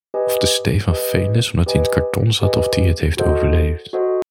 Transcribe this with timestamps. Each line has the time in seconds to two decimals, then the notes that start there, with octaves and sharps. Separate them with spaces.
0.14 G4 B4 D#5 G#5
0.90 G4 B4 D#5 G#5
1.66 G4 B4 D#5 G#5
2.41 G4 B4 D#5 G#5
3.17 F#4 A4 C5 D#5 F#5
3.93 F#4 A4 C5 D#5 F#5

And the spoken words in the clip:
of de cd van Felis, omdat hij in het karton zat, of die het heeft overleefd.